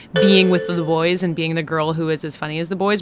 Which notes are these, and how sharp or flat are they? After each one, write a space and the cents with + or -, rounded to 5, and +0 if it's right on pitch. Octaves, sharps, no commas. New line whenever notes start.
A4 +0 C5 +0